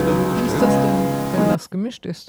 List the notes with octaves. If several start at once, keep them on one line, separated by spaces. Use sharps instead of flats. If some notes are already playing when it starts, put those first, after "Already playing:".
Already playing: C#2 C#3 F#3 B3 D#4
C#3 G#3 B3
D#3 G#3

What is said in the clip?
Wie dahingestellt. ist das denn, wenn das gemischt ist?